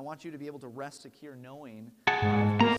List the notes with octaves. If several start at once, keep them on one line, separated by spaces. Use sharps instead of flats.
G#4 F#5 A5
G#2
A#3 A#5